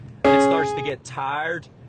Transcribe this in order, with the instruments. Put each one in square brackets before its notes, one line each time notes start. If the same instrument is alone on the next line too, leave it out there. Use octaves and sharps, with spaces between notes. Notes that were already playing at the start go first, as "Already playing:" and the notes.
[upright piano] C#4 [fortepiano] G#4